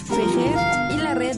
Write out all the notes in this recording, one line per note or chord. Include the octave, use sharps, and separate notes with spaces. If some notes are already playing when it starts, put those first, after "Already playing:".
G3 A#4
F3
E3
F5
A2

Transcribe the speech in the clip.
FEGER y la red